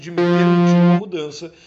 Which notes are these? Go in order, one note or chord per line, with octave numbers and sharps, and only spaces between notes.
F3